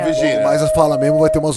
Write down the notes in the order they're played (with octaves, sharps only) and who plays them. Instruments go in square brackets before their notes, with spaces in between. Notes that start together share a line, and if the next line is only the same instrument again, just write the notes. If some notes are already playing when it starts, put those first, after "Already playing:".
Already playing: [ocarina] D#5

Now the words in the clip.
A Virgínia. Mais fala mesmo, vai ter umas